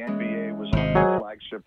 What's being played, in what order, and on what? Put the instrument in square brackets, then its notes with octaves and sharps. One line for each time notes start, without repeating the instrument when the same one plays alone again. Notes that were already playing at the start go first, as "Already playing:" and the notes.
[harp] E3 G#3 C#4
[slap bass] G#1 C3 [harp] F4 C5 D#5
[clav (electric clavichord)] F#3 G#5 [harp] G#4 A#4